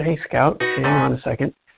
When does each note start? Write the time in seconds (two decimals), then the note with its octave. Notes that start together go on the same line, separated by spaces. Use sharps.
0.60 D#4 F#4 B4
0.84 G#2 C3 A3 C#4